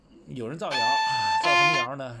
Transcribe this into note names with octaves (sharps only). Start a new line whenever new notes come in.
A5
F4